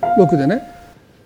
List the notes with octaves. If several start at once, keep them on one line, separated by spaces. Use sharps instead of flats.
F5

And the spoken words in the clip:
6でね